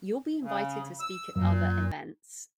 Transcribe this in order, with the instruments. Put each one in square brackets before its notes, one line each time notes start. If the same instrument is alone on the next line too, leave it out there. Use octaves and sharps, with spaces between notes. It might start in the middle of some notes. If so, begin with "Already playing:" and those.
[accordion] C#3
E6
[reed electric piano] F#2 [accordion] A#2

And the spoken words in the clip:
you'll be invited to speak at other events.